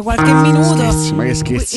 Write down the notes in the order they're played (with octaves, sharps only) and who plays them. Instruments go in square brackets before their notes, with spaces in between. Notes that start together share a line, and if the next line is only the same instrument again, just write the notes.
[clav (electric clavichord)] D#3